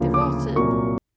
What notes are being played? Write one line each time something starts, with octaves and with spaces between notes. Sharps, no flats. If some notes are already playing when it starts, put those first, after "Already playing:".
Already playing: D2 C#3 F3 A#3
D6
D#6
C2 A#2 F#3 A#3 C#6